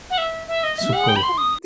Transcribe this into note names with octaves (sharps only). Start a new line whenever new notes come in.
F#5
E5
E5
D#5
E5
F#5
G5
B5
C6
D#6